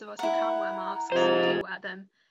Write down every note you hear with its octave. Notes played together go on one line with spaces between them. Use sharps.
E4 F#5 A#5
C3 F3 C5 D#5